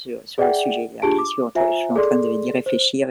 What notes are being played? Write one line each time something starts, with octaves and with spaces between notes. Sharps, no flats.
G#4 D5 E5 F#5 G5
D4 F4 G4 G#4 A5 D7
D6
F4 C5 E5 G#5 A#5
G#4 A4 D5 C6
C5